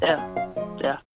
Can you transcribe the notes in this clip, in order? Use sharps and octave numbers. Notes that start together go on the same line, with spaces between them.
F#5
F#2 G#5
F5
F3 G#3 D#5